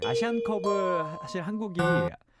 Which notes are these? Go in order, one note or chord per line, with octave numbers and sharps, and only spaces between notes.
A#4
D#5 C6
E3 C5 F#5 F#6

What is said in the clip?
아시안컵을 사실 한국이